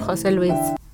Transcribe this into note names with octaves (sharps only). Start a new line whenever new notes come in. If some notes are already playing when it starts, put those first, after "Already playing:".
Already playing: C3 A3 C4
E3
E3
D3 E5 G5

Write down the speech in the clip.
José Luis.